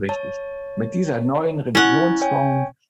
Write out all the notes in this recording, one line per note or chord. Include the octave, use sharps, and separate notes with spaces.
C#5 A5
C#4 E4 F#5
C#5 G5 G#5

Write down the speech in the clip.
richtig. Mit dieser neuen Religionsform